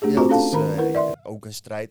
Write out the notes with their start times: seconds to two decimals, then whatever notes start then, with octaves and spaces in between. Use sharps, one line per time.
0.02 A3 D4 G4 G#4
0.17 C4 F4 F#4 C5 A#5 C#6
0.29 C#4 D4 A4 F5 A5
0.53 D#3 A#4 A#5 B5
0.78 E4 A#4 B4 F#5
0.95 D5 E5 C6